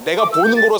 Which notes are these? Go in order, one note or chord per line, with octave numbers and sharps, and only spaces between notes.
D6
E6
G6
A6